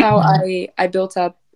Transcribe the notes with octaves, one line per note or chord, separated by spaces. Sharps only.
C3
F3
D#3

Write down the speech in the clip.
how I, I built up